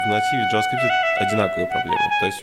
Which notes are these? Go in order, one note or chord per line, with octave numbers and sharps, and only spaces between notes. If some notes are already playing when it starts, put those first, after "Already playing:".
Already playing: F#5
E5
F#5
E5
F#5
E5
F#5
A#5
G#5
G#5